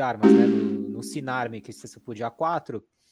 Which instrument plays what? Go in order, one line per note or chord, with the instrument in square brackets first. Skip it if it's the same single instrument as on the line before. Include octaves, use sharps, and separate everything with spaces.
[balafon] G#3 A3 C#4 E4 F#4 G4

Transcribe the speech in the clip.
armas, né? No, no Sinarme, que você podia A4,